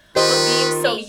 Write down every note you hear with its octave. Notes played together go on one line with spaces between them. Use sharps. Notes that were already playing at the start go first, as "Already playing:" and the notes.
D#3 F4 G4 B4 C5 D#5